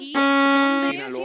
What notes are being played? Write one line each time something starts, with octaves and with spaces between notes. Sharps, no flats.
C#4